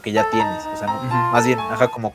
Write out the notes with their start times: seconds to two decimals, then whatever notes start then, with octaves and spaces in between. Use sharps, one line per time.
0.16 A4 A5
0.33 A5
0.40 D#4 A#5
0.64 D#4
0.87 C4 A#5
1.11 F4 A5
1.35 A4 A5
1.58 A3 G#5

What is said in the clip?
que ya tienes. O sea, más bien, ajá, como